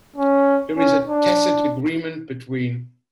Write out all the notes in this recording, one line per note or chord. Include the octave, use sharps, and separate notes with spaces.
C#4
C#4
D4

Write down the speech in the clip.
There is a tacit agreement between